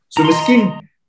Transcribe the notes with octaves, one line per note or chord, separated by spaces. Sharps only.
A#5
C6
D#5